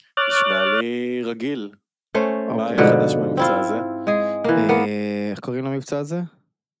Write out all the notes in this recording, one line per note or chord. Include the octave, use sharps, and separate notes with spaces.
C#5 D6 F6 F#6 A6
A3 C#4 C5
G#2 B2 D3 F3
C4 E4 F4
G#3 G#4
E3 A#3
A#3 B3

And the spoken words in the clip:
נשמע לי רגיל. מה אוקיי. היה חדש במבצע הזה? אה, איך קוראים למבצע הזה?